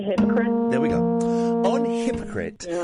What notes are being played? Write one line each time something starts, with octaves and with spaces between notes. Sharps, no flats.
G#3 A#3
F3
G#3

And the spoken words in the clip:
hypocrite. There we go. On Hypocrite,